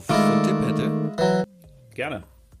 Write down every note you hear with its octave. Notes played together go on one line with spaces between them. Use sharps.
D#3 G#3 A3 E4 F4 D5
E3 F#3